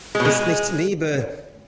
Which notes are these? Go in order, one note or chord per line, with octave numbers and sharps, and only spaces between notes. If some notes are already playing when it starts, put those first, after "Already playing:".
G#3
B2
G#3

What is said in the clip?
ist nicht Liebe,